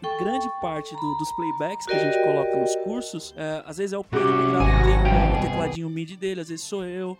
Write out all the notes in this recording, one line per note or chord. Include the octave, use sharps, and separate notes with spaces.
A4 G5 C#6
A#5 B5
F#4 G4 A#4 D5 D#5 G5
C2 C#4 F#4 G4
G#1 F#4 G#5 A#6
C2 G2 B2 G3 C#4 G5
G#4